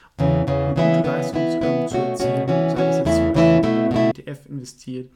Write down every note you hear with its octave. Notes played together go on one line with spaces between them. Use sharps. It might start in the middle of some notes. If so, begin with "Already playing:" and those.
E2 C#3 E3
E2 C#3 E3
C#3 E3 B3 E4
C#3 E3 B3 E4
E3 B3 E4
E3 B3 E4
B2 A3 C#4 F#4
B2 A3 C#4 F#4
E3 C#4 F#4
E3 C#4 F#4
E2 C#3 E3 A3 E4
E2 C#3 E3 A3 E4
B2 A3 E4
B2 A3 E4